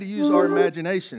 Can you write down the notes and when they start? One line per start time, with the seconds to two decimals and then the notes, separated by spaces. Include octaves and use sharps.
0.16 D4
0.35 G4
0.52 G#4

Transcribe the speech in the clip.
to use our imagination.